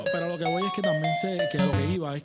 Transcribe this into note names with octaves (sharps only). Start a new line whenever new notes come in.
C#5
F#5
C#6
D#5
F5
D5
F#3
G2